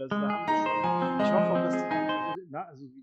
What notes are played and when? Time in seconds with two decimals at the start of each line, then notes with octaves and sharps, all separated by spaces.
0.11 G#3
0.30 G#4
0.48 D#4 A#5
0.66 C5
0.83 F3 G#5
1.02 C4
1.19 G#3 D#5
1.38 F3
1.55 C4
1.73 G#4
1.91 D#4 G#5
2.09 C5